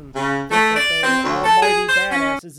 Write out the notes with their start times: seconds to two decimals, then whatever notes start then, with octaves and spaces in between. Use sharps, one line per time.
0.16 C#3
0.51 A3
0.76 D5
1.04 C4
1.24 D2
1.44 A4
1.62 G#4
1.89 C5
2.11 C#4